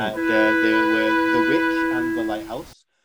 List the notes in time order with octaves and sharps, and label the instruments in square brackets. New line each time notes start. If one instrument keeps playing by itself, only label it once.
[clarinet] E4 [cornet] B4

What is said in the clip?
and uh, they were The Witch and The Lighthouse.